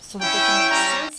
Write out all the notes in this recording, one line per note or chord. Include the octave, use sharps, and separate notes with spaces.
C#4 E4 G5
G3 C#4 A#5